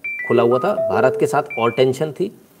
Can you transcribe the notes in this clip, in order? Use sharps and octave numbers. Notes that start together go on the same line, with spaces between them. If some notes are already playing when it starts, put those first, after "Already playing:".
D7
B6
G4
D#6
E5
A4
D7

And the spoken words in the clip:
खुला हुआ था। भारत के साथ और टेंशन थी।